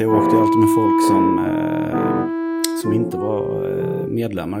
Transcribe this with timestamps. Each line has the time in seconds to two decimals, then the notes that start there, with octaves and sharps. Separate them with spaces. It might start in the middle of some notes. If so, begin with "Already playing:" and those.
0.07 E2 C3 F3 A#3 E4
0.99 F2 C#3 E3 A3 C#4
1.44 D#4
1.90 G2 D3 G3 B3 D#4 E4
2.81 A2 F3 A#3 C#4 F4
2.97 F4
3.12 F#4
3.27 G4
3.73 F2 C#3 F3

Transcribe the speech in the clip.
jag åkte ju alltid med folk som eh, som inte var eh, medlemmar